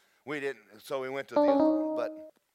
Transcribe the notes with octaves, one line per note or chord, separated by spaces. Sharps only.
D4
C#4
D#4